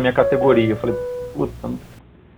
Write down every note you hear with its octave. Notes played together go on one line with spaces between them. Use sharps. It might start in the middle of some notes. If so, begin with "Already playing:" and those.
C#5
D5
B4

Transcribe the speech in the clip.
minha categoria. Eu falei, puta, não,